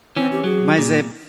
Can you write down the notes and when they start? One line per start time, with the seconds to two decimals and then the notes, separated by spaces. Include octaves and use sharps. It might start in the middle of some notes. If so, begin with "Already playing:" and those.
0.16 E3 C4 C#4
0.32 G4
0.44 F#3 G#4
0.78 A#2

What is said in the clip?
Mas é